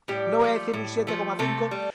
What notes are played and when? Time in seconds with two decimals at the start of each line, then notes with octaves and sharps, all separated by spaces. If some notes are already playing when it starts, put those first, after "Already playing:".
0.08 A2 G3 G4
0.41 F3 A3
0.73 A2
1.07 F3 A3
1.39 C3 A3 A4
1.71 G3